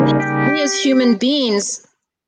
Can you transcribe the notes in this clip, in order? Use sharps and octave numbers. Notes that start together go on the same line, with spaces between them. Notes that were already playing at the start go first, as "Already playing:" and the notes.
Already playing: C#3 G3 A#3 D#4
G4